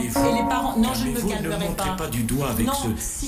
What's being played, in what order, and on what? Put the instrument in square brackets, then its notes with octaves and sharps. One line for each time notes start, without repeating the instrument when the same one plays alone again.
[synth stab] C#4 [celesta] F5 A#5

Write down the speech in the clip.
Et les parents... Non, je ne me calmerai montrez pas. pas du doigt avec Non, ce, si.